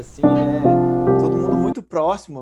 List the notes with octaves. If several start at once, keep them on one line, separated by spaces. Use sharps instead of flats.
C2 D4
C3 F3 F4
C2 G4
C3 F3